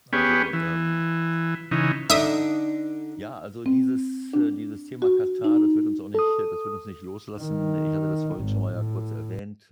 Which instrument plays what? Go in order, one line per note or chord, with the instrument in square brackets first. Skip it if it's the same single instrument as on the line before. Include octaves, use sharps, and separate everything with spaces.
[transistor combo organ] B3 C#4 G4 G#4
E3
C#3 E3 D#4
[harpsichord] D3 D4 [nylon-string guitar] D#4 [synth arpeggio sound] E5 D#6
[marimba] C4
D4
F#4
D#4
[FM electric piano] A4 D#6
[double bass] D#3
G#1
A2